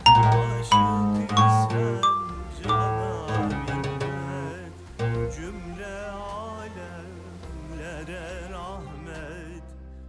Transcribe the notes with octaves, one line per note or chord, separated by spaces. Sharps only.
B2 A#5
A#2
A2
A#2
G#2 B5
G#2
A2 C#6
A#2
D6
G#2
A2 D6
A2
G#2
C#3
C#3
C#3
C#3
A#2